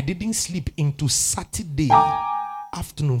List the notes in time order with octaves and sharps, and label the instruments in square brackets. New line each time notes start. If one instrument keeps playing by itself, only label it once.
[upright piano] G5 G#5 A#5 D6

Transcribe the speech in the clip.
didn't sleep into Saturday afternoon,